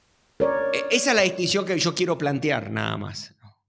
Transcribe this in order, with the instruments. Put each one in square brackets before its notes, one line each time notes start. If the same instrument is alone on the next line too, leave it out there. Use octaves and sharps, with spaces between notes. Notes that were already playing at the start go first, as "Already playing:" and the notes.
[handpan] A#4 C#5 D5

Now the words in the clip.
E, esa es la distinción que yo quiero plantear, nada más.